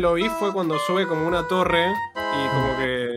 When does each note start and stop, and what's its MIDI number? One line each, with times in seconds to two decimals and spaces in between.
0.21 0.52 64
0.21 0.52 76
0.21 0.52 88
0.72 0.98 74
0.72 0.98 84
1.02 1.63 71
1.69 2.04 82
2.16 2.84 56
2.16 2.84 64
2.16 2.84 72
2.16 2.84 83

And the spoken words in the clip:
lo vi fue cuando sube como una torre y como que